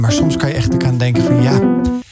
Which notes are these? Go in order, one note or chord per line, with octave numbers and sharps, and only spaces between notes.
D4
C3 F3 E4
C3 F3
C3 F3 E4
D4
B3
G3
C3 F3 B3
B3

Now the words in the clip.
Maar soms kan je echt gaan denken van ja.